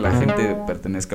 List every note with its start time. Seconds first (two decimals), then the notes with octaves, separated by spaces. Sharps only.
0.05 F#2
0.13 B2
0.21 C#3
0.28 G#3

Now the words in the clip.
la gente pertenezca